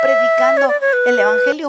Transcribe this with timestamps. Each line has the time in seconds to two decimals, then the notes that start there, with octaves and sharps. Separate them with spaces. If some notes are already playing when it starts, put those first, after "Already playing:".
Already playing: E5
0.57 C#5
0.68 D5
0.81 C#5
0.93 B4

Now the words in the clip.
predicando el Evangelio